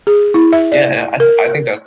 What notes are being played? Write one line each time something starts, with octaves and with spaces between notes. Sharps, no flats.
G#4
E4
E5
D5
A#4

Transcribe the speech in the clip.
Yeah, I, th- I think that's